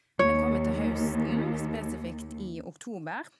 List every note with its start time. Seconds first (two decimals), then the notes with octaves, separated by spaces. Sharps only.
0.19 D#2 C#5